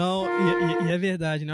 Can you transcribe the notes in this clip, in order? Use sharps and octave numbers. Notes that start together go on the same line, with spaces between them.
F4 A#4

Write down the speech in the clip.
Não, e, e, e, é verdade, né?